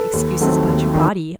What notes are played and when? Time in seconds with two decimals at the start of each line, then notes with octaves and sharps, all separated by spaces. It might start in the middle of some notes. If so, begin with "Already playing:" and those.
Already playing: A4 B4
0.13 D#2
0.41 D#3 F#3 A3 C4
0.67 D#2
0.94 D#3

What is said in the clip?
excuses about your body